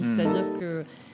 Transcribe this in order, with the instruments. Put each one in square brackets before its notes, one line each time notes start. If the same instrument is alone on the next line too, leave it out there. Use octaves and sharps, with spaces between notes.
[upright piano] G3 A#3 D#4 [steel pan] A4